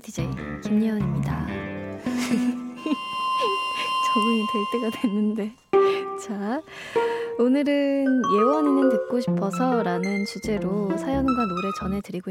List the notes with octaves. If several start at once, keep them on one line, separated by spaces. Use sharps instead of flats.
C2
D2
G#3
C#2
D#2
G2
B3
B3
C6 F7
G4
A#4
C#5
C#6
A4
F#5
F#4
C5
F3
E6
A#4
C7
G#1
F3
E4
C#2
E6
E6
D#6
D2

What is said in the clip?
DJ 김예원입니다. 적응이 될 때가 됐는데. 자, 오늘은 예원이는 듣고 싶어서 라는 주제로 사연과 노래 전해드리고